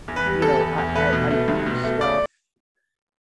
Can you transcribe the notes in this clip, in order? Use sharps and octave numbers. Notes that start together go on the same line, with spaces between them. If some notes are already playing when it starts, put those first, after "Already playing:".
E2
B4
G3
E2 A4
E2
E2
A3 B4
B2
A3
C2
B2
A3
D5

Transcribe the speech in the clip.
you know I, I i do stuff